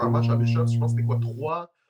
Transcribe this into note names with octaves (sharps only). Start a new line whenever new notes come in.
A#2